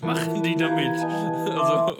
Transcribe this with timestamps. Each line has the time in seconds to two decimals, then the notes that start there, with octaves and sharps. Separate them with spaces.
0.02 E3 B3 E4 F4 A#4 A5
0.61 G4 B4 F5 A#5 G#6
1.01 B4 D#5 G#5 A5
1.57 E5 C6 D6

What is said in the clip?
machen die damit? Also,